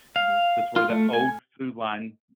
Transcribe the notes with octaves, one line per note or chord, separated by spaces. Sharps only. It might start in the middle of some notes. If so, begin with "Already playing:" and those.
F5
F4
A3
G#5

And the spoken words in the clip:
Mm-hmm. That's where the old Food Lion